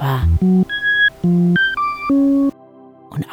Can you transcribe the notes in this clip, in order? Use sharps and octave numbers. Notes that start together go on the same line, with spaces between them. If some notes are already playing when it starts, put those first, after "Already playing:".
E2
F#3
G#6
F3
G6
D6
C#4